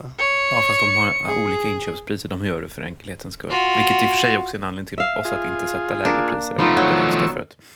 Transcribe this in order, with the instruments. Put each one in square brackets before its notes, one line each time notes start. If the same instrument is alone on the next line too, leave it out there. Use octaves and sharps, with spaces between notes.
[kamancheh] C#5 [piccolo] C#7
[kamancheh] G#4
[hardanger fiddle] F4 F#4
[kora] E5 F5
[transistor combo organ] F4 G#4
[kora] A#3 [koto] D4
[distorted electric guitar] F3 A3 [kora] B3 D#4 F4
[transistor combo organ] D#3 C#6 E6 [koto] F#3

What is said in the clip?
Va? Ja, fast de har olika inköpspriser. De gör det för enkelhetens skull. Vilket i och för sig också är en anledning till oss att inte sätta lägre priser än det högsta. För att